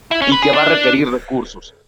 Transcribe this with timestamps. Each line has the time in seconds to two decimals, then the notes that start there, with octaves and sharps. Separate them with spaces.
0.11 E4
0.22 C#4
0.32 B4
0.43 G#4
0.53 D4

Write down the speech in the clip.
y que va a requerir recursos.